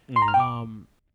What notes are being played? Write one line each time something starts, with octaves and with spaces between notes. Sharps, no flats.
C6
A#5
F6
G5
D6